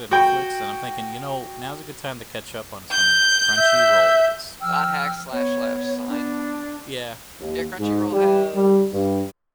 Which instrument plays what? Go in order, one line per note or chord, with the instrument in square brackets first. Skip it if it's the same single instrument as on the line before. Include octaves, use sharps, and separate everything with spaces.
[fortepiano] F#4 G5
[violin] G6
[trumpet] E5
[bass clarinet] F3 [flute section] G5 E6 F6
[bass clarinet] B3 [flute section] C#5
[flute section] D4
[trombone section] D#2
G#2
G3
G3
G2